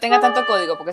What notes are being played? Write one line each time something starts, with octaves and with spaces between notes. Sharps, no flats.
G#4
D5
D5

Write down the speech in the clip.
tenga tanto código, porque